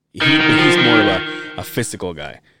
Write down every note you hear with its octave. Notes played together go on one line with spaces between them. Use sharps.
D#3
D#3
F3
D#3